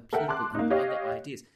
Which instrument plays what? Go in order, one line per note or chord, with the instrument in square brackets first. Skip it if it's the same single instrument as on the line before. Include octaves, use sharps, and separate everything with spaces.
[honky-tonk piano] A4 A#4 E5 F#5 G5
A5 C6 D6 F#6
A#3 D#4
G4 C#5 D#5 F5